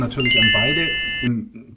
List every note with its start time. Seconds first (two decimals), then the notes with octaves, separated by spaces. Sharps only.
0.20 F7
0.25 C7
0.31 F#7
0.37 E7
0.42 A6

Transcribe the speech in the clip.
natürlich an beide. Im